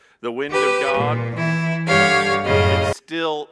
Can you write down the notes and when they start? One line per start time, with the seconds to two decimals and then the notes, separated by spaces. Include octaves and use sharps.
0.50 G4 B4
0.96 A#2
1.35 E3 E4
1.86 G2 D3 G4 C#5 F5
2.44 F#2 A2 C#3 D#5 F5